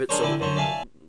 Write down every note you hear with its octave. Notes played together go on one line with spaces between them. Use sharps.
D4 G#4 A#4 C5 C#5
D3 C4 E4 G#5 D6
F#2 D3 C5 C#5
D5 E5 F5 G#5 A5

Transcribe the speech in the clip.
it. So you know,